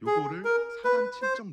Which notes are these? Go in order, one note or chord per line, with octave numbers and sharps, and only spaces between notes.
G#4
A#4
B4
C5